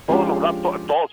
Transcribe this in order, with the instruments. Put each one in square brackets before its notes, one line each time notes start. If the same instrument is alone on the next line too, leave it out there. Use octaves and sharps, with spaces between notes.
[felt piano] F3 G#3 C#4 D4 F4 G4